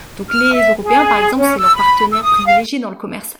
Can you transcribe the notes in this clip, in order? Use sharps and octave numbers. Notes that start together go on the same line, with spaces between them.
F6
E5
G#4
C#4
E6
B5
E6
D#6
F5